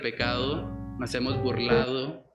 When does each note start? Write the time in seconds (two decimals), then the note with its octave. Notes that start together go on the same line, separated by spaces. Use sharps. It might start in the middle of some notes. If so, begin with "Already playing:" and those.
0.21 A#1 G#2 F#3 C#4
1.29 B1 G#2 G4
1.70 C2 A#2 C#3 F3 A3 A#3